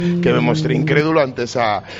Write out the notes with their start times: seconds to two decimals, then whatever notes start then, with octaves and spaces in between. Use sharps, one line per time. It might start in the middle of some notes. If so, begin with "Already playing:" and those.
Already playing: F3
0.31 D#3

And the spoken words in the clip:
que me mostré incrédulo ante esa,